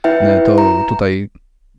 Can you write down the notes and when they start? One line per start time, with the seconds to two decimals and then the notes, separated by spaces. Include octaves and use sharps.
0.04 E4 B4 E5 G5
0.58 A#5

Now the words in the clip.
e, to tutaj